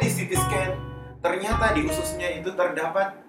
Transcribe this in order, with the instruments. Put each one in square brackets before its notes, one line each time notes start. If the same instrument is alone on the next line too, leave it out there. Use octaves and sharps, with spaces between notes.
[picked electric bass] C3 F3
[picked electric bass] C#2 A#2 C#3 [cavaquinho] F#4 B4 C#6
[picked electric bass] F1 D2 B2 [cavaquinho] G#4 D6
[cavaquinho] D#4 A4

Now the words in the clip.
di CT scan, ternyata di ususnya itu terdapat